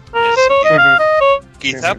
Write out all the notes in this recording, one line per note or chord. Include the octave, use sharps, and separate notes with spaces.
A#4
C5
C#5
D#5
F5
D#5
C#5